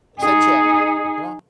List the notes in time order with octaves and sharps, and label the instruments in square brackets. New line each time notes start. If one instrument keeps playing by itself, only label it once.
[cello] D#4 G#4